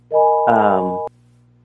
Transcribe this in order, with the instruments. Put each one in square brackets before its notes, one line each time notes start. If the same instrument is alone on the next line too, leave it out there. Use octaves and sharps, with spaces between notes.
[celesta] A#4 D#5 G#5 B5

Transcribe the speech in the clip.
um,